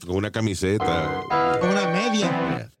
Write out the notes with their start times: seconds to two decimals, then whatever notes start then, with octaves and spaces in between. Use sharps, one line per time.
0.80 F#2 D#4 B4 C6
1.31 B3 E4 B4 D#5 F5
1.61 D4 G5 C#6
2.22 E3 F#3 B3 C4 D5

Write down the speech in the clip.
con una camiseta. you know, Una media. yeah.